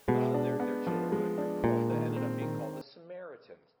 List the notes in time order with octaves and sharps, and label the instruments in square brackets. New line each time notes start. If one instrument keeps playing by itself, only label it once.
[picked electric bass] B2 [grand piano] G#3
[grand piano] D4
B3
F3
G#3
D4
[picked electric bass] A#2 [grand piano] G#3
[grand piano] D#3
C4
D#3